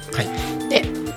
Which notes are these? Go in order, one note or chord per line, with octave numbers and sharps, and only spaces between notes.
E4 A4
F#5
B3 G5
D#4 A4
B3
D#4 A4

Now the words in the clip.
い。で